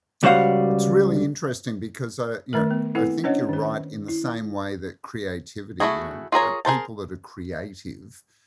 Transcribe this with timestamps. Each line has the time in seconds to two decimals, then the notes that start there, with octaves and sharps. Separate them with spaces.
0.23 C#2 G3 F#4 C5 F5 F#5
2.53 D#3 A3 A#4
2.71 B3
2.95 C4 E4 A4 B4 F#5
3.24 C#4 D4 C5 C#5 D#5 F#5
3.49 D#3 C5
4.08 E4
5.80 A3 B3 E4 F#4 G#4
6.32 F4 G#4 A#4 C#5
6.65 G#4 A#4 C5 A5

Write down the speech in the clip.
It's really interesting because, uh, you know, I think you're right in the same way that creativity, you know, uh, people that are creative